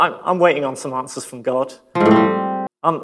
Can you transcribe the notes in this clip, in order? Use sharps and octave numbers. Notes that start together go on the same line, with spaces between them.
F3
G#2
A2
C4
G3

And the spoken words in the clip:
I'm, I'm waiting on some answers from God. I'm,